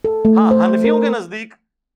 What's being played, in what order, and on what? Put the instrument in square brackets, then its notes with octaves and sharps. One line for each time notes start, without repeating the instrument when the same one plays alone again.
[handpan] A4
A3
C5
A#4